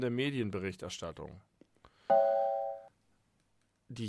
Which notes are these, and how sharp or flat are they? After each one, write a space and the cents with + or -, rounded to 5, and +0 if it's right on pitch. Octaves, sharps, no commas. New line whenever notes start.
C#5 +0 E5 +0 G5 +0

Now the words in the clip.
der Medienberichterstattung, die